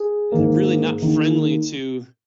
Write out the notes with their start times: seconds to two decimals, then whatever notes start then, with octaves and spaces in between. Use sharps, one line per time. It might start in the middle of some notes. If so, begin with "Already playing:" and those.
Already playing: G#4
0.32 G#2 D#3 A#3
1.02 D#3 A#3